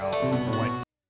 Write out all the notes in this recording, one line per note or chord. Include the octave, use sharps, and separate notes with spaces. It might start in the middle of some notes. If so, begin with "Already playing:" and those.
Already playing: D3
A3
C3
B2 B3
A2
F#4
B2